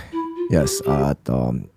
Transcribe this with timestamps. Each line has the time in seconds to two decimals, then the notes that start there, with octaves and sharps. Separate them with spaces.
0.12 E4
0.36 F4
0.60 G4
0.84 G4